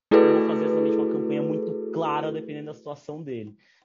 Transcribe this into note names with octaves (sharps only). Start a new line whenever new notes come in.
A3 E4 F#4 G#4 A4 B4